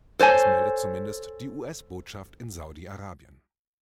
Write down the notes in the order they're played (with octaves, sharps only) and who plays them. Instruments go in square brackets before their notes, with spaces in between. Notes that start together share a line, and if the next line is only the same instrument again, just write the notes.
[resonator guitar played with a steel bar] A4 C5 C#5 G#5